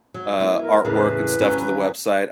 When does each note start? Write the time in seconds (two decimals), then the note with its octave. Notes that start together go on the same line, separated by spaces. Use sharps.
0.14 F#3
0.40 B3 E4
0.60 A#4
0.85 E2 A2 C#3 B4
1.39 D#2 F#3 C#4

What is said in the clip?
uh, artwork and stuff to the website.